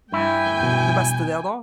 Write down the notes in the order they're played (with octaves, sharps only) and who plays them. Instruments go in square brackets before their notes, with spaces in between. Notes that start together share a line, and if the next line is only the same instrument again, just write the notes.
[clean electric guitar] G2 E4 [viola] G5 G#5
[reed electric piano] F2 B2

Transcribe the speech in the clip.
det beste, det, da.